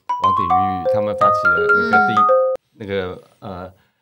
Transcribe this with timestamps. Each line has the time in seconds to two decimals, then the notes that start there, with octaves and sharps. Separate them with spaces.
0.09 B5
0.24 C6
0.37 C#6
0.50 F#5 D6
0.85 C5
1.21 D#5 D#6
1.45 F6
1.57 G#4
1.69 F6
1.93 F#5 F6
2.17 D#6
2.29 C5